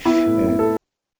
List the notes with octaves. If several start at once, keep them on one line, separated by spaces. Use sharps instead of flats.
B3 E4
A2
B3
A4